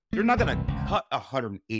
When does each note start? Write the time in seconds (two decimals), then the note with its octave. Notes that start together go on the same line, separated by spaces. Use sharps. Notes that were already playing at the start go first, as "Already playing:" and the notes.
0.13 A3
0.37 E1 C2 F#2 E3
0.68 F1 C#2